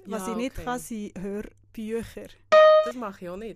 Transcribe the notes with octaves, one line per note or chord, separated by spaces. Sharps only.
D#5